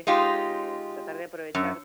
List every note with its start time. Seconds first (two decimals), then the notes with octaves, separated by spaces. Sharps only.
0.07 G#3 D#4 F4 G4
1.55 F#2